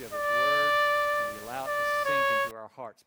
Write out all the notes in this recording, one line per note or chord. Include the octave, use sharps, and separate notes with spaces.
D5
D5
C#5